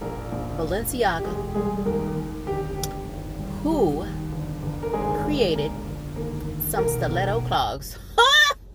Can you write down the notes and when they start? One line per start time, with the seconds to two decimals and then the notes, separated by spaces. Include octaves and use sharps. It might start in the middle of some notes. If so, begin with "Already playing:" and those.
0.01 A#1 A#3 A#4
0.32 A#1
0.63 A#1
0.94 A#1
1.18 G4
1.24 E1 G#3 G#4
1.54 G3 G#3 G#4
1.85 D#2 A#3 A#4
2.16 D#2
2.47 G1 G4
2.78 G1
3.09 G#1
3.39 G3
3.70 D#2 G4
4.02 D#2
4.32 G1
4.63 G1
4.83 A#4
4.93 G#1 G#3 G#4
5.25 G#3
5.55 G1 A#3 A#4
5.86 G1
6.16 D#2 A#3 A#4
6.47 D#2
6.77 B1 A#3 A#4
7.09 B1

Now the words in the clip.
Balenciaga, who created some stiletto clogs.